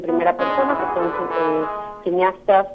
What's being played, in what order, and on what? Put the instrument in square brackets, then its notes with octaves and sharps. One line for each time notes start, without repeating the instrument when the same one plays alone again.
[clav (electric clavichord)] B3
[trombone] G#3 [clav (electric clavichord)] C#4
[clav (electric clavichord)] D4
F#4
[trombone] E3 [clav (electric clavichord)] E4
[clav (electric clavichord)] F#4
G#4
[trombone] D3 [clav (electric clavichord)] A4
[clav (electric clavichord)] B4
[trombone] E3 [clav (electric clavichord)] A4
[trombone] G#3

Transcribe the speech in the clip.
primera persona, que son eh, cineastas